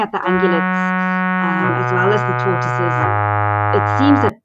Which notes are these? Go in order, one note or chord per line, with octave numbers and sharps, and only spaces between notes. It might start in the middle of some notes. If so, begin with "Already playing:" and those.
F#3
B2
G#2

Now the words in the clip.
at the ungulates um, as well as the tortoises, it seems that